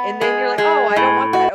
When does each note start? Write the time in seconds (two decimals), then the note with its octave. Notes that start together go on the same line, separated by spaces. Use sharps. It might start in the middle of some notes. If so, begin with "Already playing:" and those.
Already playing: B3
0.21 G#3
0.58 G#3
0.96 A2
1.33 F#4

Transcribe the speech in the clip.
And then you're like, oh, I don't want that.